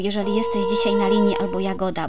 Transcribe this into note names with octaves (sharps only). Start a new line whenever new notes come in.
A#4 B5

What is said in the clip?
jeżeli jesteś dzisiaj na linii albo Jagoda,